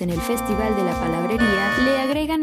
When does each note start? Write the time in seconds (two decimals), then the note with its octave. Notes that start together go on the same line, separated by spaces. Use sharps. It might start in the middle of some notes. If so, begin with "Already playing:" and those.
0.16 A#3 C4 D6
1.38 D#2 D5 D#5 C#6 F#6